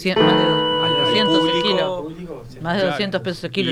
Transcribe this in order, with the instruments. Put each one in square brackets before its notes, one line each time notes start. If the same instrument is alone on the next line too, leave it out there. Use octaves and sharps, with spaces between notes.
[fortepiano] D#3 A3 [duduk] B4 [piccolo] F#7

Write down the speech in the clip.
más de, más de 200 el kilo. Más de 200 pesos el kilo.